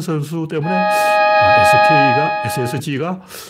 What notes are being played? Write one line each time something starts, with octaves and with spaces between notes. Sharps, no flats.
D#5 G#5